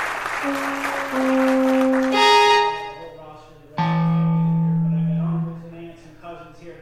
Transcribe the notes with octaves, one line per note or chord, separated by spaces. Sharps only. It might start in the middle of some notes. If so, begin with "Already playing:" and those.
C#4
C4
G#4 A#5
E3 A5